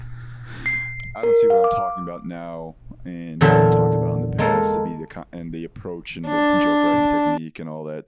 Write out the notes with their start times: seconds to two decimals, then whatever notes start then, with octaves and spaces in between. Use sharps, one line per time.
0.66 C7
1.23 A#4
1.50 F5
1.64 D6
3.41 E2 A#2 D3 F#3 A4 E5
4.38 G#3 A#3 A4
6.27 D4